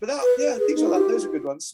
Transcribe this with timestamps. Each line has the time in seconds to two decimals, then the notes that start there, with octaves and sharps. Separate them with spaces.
0.22 B4
0.52 B4
0.59 G#4
0.76 D#4
0.86 F4
0.96 G4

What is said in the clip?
But that, yeah, things like that, those are good ones.